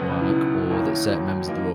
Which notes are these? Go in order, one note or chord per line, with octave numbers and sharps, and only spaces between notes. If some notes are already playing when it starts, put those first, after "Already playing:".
Already playing: C#2 B2 F#3 B3
C#4
E4
D#4
D#2 D#3 A#3 C#4 E4
F#4
E3 A#3 D#4